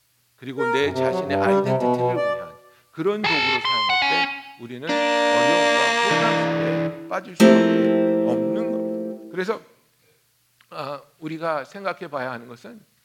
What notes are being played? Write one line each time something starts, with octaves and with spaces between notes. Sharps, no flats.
A#4
F#2
C3
F#3
G2
G3
C3
B2
B2
D5
G#4 A5
C6
F#5
C#4
A#3 D4
E3 D4
F3 A3 A#3 C4 E4 G4